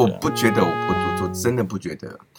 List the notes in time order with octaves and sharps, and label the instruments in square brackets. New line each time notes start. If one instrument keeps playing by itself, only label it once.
[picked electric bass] A#2 [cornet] G#4
[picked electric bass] F#2 F#3